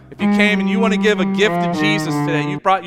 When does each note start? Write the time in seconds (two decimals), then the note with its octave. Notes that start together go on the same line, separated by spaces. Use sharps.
0.19 G#3
0.51 G3
1.14 G3
1.45 F3
1.77 D#3
2.09 D3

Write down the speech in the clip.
If you came and you want to give a gift to Jesus today, you brought